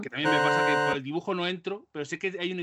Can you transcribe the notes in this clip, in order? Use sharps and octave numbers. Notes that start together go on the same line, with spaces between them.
D3 C5 A#5 F#6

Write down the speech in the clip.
que también me pasa que por el dibujo no entro, pero sé que hay una